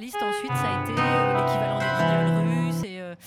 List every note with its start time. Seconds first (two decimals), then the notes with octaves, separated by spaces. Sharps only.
0.14 G#4
0.48 G1 C3 B3
0.97 B3 C4 D#4
1.35 E4
1.80 C5 F#5 B5
1.99 E3 B3